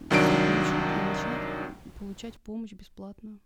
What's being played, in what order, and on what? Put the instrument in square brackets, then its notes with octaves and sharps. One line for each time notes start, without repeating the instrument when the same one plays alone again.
[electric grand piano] C2 D#3 F#3 D4 D7